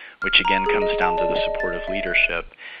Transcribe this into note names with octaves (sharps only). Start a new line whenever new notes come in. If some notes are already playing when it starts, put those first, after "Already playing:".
F6
A#5
G#4
D#5
A5
D5
D#5
A6
E5
F#6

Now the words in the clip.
which again comes down to the support of leadership.